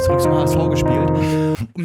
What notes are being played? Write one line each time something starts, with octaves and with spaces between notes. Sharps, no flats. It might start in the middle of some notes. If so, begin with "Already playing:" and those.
Already playing: F2 C5
C3 F4
F2 D#4
D#3
F2
C3
F2 D#4
D#3
D#3
D#3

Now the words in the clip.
zurück zum HSV gespielt. Und,